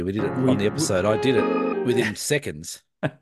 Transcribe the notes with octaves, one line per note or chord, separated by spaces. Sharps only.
G#1 C#3 F3
G#4
F#3 A#3 C4 D#4 A4 D#6
G4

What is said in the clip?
We did it we- on the we- episode. I did it within seconds,